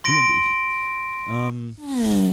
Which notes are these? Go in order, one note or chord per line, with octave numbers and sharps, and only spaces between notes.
C6 A#6 D7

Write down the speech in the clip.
du und ich. Ähm,